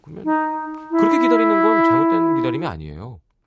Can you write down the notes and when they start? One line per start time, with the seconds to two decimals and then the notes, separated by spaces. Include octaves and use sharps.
0.24 D#4
0.91 E4